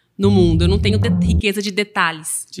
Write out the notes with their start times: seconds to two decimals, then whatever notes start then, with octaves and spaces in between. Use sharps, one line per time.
0.24 G#2
0.39 G#1
0.52 E2
0.68 B1
0.83 G2
1.08 F3
1.24 D#2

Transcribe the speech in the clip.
no mundo. Eu não tenho de riqueza de detalhes, Sim.